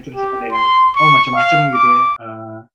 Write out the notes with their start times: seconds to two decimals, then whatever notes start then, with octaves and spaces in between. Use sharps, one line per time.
0.15 G4
0.52 C6
0.96 C#6
1.35 F5
1.74 D6